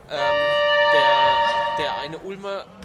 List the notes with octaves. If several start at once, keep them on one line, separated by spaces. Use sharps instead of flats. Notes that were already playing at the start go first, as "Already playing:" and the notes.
D5 A#5